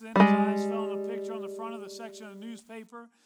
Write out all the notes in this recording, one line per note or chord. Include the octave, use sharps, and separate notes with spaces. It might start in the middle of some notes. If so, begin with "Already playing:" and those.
G3 G#3